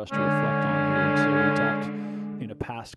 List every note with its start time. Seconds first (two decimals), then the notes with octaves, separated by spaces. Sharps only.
0.12 D3 G#3 C#4